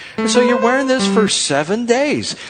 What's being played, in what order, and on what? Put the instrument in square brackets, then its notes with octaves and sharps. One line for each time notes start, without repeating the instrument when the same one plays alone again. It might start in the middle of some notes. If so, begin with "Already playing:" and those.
[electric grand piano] A3
B4
C5
C5
G3